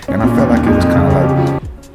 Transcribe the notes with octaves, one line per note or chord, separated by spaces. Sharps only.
C#4
A#2
D#2
D#2
F2
F2
C#3
C#4
G4
F3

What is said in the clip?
And i felt like it was kind of like